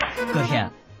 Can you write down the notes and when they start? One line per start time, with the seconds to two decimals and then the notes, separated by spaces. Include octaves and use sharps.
0.16 A#3 B4
0.27 B4
0.33 D#4
0.38 F4
0.48 D4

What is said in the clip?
葛天，